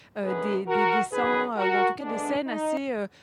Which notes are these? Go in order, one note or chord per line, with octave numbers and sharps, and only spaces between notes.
F#2 D3 G#3 B3 G#4 B4
F#4 A#4
F#2 D#3 F#3 B3 G#4 B4
F#4 A#4
D2 D3 G#3 B3 D4
D#4